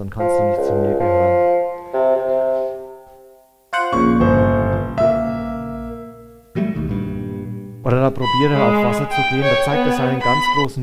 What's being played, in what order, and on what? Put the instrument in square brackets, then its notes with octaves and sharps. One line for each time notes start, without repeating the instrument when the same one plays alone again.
[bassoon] F3
C#2
F3
C3
C3
[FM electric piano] F4 C5 F#5
[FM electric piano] A#1 A#2 C#3 [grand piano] C#6
[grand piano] G1 C5
A#3 E5
[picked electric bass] E3 F#3 G3 A3
E1 B1 D#3
G2 A#2
[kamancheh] B5
G#3
G5
C#5
B3
B5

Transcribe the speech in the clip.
dann kannst du nicht zu mir gehören. Oder da probiert er auf Wasser zu gehen, da zeigt er seinen ganz großen